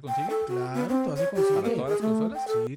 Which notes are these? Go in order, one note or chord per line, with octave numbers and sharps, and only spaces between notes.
G5
A4
F#4
B3
C4
C#5
G4
A#3
G#4
A3
G5
A4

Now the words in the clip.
consigue? Claro, todavía se consigue. ¿Para todas las consolas? Sí,